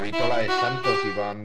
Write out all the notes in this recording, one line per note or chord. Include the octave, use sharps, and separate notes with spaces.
E4
F#4
G4